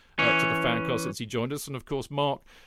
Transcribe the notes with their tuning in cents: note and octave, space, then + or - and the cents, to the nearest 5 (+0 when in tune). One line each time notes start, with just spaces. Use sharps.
E3 +0 C#4 +0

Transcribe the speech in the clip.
uh, to the fancast since he joined us and of course mark